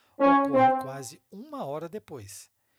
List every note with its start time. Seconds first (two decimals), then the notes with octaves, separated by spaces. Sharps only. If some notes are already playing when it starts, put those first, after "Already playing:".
0.20 C#4
0.53 C4